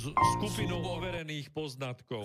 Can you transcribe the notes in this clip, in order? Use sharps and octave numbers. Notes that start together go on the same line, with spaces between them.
C6
A#1 A#5
A#1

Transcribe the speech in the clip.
skupinou súbor, overených poznatkov?